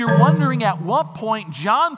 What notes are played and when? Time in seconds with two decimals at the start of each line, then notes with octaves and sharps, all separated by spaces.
0.07 D3 D#3 F3 C#5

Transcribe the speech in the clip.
you're wondering at what point John